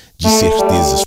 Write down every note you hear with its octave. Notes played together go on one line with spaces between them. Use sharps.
A3
G3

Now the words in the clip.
de certezas.